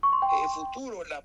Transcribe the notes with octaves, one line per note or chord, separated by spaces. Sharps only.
C#6
C6
G5